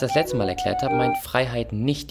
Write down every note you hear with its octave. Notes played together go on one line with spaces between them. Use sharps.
G5
F#4 B4
F#5
F#5
F#5
D4 G4 A#4 G5